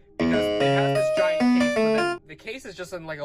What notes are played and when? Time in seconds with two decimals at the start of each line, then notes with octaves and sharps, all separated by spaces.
0.20 E2
0.34 G#2
0.60 C#3
0.95 D#5
1.17 D#4
1.40 B3
1.60 D5
1.76 A3
1.98 F4